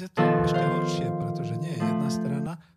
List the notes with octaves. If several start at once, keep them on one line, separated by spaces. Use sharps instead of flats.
B2 D#3 F3 F4 A4 E6
C5 F5
F3 A3